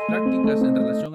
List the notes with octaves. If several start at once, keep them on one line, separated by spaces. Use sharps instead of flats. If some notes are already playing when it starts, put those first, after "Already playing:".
Already playing: A4 D#5 G#5 C6
A3
C4
A3 D#4 A4 D#5
C4
A3